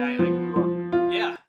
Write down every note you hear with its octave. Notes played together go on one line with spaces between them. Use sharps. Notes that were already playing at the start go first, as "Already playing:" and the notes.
Already playing: B3
F3
F3
F4